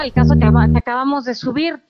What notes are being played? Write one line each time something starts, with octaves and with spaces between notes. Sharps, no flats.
D#2
D#2